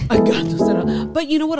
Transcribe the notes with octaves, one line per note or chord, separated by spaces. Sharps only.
G#3 B3 E4 A4
E3
G#3 B3 E4 A4
D2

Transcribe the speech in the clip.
I got this. But you know what?